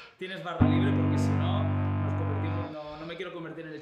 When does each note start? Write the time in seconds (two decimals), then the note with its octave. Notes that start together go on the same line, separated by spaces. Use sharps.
0.60 G2 D3 B3 D4